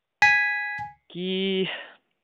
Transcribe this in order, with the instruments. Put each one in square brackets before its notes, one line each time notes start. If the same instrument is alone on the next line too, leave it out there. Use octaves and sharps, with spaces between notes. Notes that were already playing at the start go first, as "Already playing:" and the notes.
[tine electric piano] G#5 B6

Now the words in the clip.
कि